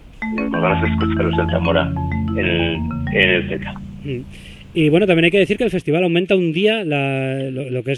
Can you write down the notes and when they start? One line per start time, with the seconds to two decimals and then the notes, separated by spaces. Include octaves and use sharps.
0.22 A3
0.38 C#4
0.54 E3
0.70 F2
0.86 A3
1.01 E4
1.17 E3
1.33 F2
1.49 F3
1.65 C#4
1.80 C#3
1.96 F2
2.12 A3
2.28 E4
2.43 E3
2.59 E2
2.75 A#3
2.91 C#3
3.07 G3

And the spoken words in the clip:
teníamos ganas de escucharlos en Zamora, en el, en el mm. Y bueno, también hay que decir que el festival aumenta un día lo, que es